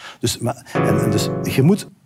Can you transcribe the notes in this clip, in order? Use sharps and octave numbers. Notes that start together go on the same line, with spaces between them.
A1 C#3 E3 F#3 F4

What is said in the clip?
Dus, en, en dus je moet